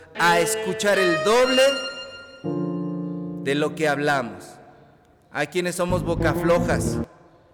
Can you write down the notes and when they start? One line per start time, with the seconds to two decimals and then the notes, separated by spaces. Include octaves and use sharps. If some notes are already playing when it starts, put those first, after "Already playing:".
0.15 A3
0.94 D#5
1.43 F6
2.44 D3 F3 C#4 A#4
5.90 G#1
6.17 A1 E3
6.36 F3
6.57 A#1 B3
6.70 E2 A2
6.84 D#2 A#2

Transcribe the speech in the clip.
a escuchar el doble de lo que hablamos. Hay quienes somos boca flojas